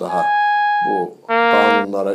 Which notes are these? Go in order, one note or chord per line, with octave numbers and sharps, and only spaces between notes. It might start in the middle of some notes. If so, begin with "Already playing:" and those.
G#5
A#3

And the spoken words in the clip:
daha bu kanunlara